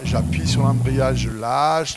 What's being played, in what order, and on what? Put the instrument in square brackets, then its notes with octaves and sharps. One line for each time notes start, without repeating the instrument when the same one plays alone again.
[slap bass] G1 E2 A#2 F3
A#2 F3 G3 B3
B1 D#3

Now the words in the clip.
j'appuie sur l'embrayage, je lâche